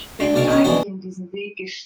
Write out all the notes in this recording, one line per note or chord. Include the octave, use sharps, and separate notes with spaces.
D2 D3 G5
B1 A#3 D4 F5 C#6
D#3 B3 C#4
A#1 B2 D3 E3 F#4 C5